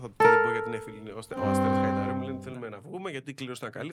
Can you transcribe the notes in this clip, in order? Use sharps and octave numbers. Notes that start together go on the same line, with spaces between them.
A4 A#4
G2 C4